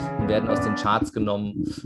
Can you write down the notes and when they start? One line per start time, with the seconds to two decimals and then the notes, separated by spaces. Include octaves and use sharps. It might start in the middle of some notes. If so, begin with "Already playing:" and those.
Already playing: C#3 E3 E4
0.21 B3
0.49 B3 D4 D5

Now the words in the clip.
und werden aus den Charts genommen,